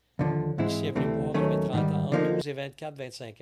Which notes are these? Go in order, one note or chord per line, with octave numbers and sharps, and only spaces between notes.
D#2 D3 F3
G#2 E3 G#3 C4 E4
D2 C3 E3 A3 C4
D#2 D#3 F#3 A3 C#4
G#2 D#3 G3
D3 F3 A#3 D#4